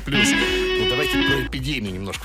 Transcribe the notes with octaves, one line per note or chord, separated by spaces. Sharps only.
G#3
C#4
E4
F#4
C#4
E4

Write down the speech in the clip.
плюс. Ну, давайте про эпидемию немножко.